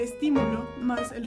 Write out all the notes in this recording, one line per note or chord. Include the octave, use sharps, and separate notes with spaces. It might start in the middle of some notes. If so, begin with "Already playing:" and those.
Already playing: B4
D#2 D#3 G#3 A#4 C#5
D#5